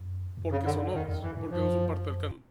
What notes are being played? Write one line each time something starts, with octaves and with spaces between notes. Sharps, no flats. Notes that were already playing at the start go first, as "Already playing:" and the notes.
Already playing: F#2
F#2
C#3
D3
E2 D#3
E2
F#2
G2 E3
G2
F#2 F3